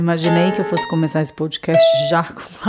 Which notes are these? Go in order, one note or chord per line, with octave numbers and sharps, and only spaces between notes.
G#3 A4
A#5
E5